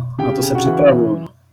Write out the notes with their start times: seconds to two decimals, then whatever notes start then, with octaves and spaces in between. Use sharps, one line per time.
0.19 C#3 G4 G5
0.43 C#3
0.55 F#4 F#5
0.66 E3